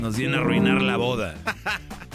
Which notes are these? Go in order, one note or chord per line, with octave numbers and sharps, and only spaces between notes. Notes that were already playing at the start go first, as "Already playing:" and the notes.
E3
D#3
F#2
G3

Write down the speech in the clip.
nos viene a arruinar la boda.